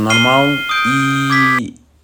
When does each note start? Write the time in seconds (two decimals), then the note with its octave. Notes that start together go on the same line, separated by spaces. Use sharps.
0.09 F6 C7 D#7 G7
0.69 D#6 G6 D7
1.30 D6 G#6 B6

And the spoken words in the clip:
normal e,